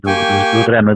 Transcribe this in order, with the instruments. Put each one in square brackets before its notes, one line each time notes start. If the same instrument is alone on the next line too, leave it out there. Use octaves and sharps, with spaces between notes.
[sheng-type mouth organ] A#3 G4 G5 G#5 C#6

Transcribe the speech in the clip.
do, do, drama